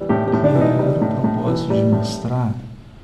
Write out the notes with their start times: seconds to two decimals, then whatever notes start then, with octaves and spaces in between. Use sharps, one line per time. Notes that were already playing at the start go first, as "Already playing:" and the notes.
Already playing: E3 G3
0.09 A2 G4
0.27 G4
0.33 A2
0.44 D4
0.55 E3
0.61 D#4
0.79 G3
1.02 A2
1.24 A2
1.47 E3
1.70 G3
1.92 A2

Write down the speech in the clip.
que era o propósito de mostrar